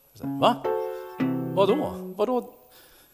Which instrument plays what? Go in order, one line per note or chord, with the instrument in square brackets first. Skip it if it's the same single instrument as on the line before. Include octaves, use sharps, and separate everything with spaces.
[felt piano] C#3
F#4 A4 C5
[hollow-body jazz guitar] C3 E3 C4
F#3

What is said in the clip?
Va? Vadå? Vadå